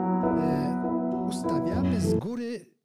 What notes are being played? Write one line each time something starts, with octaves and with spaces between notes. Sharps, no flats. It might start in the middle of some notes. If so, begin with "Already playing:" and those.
Already playing: F#3 B3 E4
B3 E4 B4 E5
F#3
B3 E4 B4 E5
F#3
B3 E4 B4 E5
F#2
E3 A3